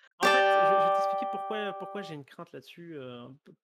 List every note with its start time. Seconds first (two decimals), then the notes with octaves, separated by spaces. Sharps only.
0.23 G4 D5 A5